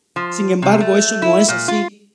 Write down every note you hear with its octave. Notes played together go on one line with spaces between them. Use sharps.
F3
C3
A3
E4
A#2
F4